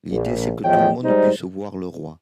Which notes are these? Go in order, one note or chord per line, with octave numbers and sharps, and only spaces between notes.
A#1
A1 E2 F3 C#5 D#5 G5
G3 G#3 D#4 C5